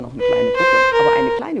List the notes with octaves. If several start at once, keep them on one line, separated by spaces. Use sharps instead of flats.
B4
C5
A#4